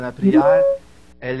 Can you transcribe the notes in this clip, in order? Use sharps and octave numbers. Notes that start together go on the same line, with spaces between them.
G3
D#4
C#5